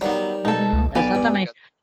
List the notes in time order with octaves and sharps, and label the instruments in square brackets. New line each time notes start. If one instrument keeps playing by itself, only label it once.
[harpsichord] D#3 G3 [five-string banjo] F#3 B3
[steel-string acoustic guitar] B2 A5 [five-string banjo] D#4 A4
[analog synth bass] C#2
[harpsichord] B1 [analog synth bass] B3 [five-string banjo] G4 B4 D5 [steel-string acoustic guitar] G#5
[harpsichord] G2